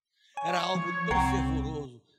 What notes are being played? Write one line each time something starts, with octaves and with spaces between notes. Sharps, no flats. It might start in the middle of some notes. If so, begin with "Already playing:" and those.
C#5 G#5
F3
C2 C4 F#5 G5 A#5 C7